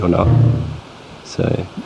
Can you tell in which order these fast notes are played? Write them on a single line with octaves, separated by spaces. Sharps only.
E2 A#2 D3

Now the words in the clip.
or not. So